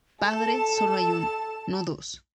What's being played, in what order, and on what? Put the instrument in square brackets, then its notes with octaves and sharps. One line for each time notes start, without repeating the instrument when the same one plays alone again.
[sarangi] A4 [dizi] A5